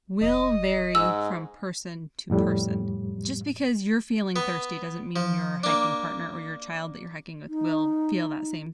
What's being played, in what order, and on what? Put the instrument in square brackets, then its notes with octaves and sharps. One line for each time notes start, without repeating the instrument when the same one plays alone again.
[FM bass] F1 [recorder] D#5
[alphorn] G#2 [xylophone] E6
[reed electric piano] F2 A2 G3
[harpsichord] B3
F3
A#3 D4
[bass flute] D#4